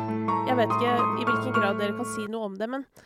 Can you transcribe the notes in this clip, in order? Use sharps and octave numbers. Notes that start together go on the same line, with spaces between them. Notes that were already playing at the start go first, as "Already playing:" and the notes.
Already playing: A2 A5
A3
A3 A#5 C#6
A2
A2 C6 D#6
A3 C#6
C6 D#6
A3
C#6 F6
A2
A3 C#6 F6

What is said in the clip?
Jeg vet ikke i hvilken grad dere kan si noe om det, men